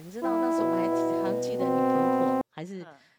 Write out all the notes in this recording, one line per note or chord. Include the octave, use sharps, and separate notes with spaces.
G3 E4
B2
B2
B2
B2 C4
B3